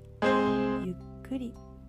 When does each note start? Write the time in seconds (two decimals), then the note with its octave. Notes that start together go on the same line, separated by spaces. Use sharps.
0.22 G#3 C4 C5